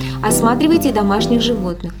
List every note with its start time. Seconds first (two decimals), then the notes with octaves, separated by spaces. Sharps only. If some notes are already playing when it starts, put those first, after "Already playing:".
Already playing: C3
0.28 E3 G3 B3 D#4
0.73 G2
1.18 E3 G3 B3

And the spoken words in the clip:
Осматривайте домашних животных.